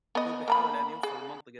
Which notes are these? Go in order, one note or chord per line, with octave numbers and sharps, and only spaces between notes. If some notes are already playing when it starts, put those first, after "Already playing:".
B3 D#5
A#3 A#5 B5
G#4